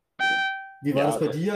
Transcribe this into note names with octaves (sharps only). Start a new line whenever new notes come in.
G5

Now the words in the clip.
Wie war ja, das bei dir?